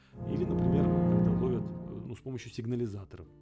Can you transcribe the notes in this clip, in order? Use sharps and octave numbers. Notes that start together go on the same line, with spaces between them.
A#1 F2 C3 D#3 F3 G#3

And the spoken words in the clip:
Или, например, когда ловят э, ну, с помощью сигнализаторов.